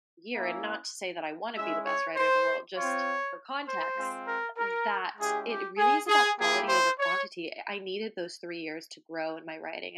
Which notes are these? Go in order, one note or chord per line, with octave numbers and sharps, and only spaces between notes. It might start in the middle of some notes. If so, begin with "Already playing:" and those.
A#3 C#4 E4
G#3 C#4 E4 E5
C#5
C5
C4 F4 C#5
C5
G#3 C4 F4
A#4
A#4
G#3 C#4 E4 G4 G#4
G4
G#4
G#4
A#3 E4 G4 G#4
C5
C#5